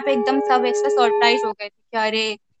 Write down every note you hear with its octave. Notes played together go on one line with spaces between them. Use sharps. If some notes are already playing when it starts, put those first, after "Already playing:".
Already playing: G#4
G#5
D5
G#4
G#4
G#4
A5
A5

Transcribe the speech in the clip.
पे एकदम सब ऐसा सरप्राइज़ हो गए थे कि अरे